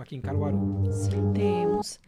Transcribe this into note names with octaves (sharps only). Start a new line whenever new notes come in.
G2 G#4
G2
G2
G2
A#4
G#2
G2
G2 G#4
G2
G#4